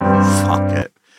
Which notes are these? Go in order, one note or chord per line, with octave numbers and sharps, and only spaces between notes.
G2 G3 C4